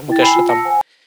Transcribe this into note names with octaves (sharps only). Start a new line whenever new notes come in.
E4 G5 A6
G5 G#5 B5 E6 C7
F4
A5 E6 A#6 C#7
C5 F#5 G#5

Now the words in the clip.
Мы, конечно, там